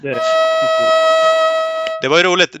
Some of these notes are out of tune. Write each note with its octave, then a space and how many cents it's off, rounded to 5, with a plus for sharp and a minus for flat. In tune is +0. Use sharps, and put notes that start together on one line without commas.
E5 -40